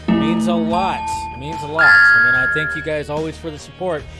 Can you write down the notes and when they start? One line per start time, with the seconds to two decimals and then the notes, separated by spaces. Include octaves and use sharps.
0.08 F3 A3 E4
0.73 A5
1.79 F6 G#6 A6